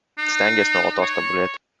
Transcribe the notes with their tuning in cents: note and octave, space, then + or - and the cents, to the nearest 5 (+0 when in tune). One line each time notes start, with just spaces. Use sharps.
D#4 -35
C#5 -5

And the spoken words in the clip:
stengiasi nuolatos tobulėti.